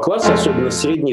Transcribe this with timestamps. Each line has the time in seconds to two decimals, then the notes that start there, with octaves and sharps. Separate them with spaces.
0.22 F2 G#3 A3 F4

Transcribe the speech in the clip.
класса, особенно средней